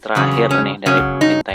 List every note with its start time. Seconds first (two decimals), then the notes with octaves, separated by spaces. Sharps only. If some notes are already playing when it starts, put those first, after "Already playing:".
0.15 E2 C#3 F#3
0.51 C#4
0.86 F#2 C#3 F#3 C#4
1.21 D#4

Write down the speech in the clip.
terakhir nih dari pemerintah